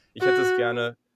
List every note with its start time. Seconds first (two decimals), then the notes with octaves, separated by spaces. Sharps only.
0.21 F#4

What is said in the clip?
Ich hätte es gerne,